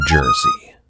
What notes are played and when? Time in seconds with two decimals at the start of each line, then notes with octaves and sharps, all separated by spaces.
0.01 F6
0.12 G#5
0.22 D#6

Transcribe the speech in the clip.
Jersey,